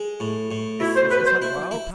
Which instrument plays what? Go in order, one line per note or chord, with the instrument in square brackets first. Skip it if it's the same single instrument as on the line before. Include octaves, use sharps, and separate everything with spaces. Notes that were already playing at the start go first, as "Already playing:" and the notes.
Already playing: [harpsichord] G#3
A2
A2
[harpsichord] B2 [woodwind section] E4
[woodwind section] C5
[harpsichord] B2 [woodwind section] B4
[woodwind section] C5
[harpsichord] E4
E4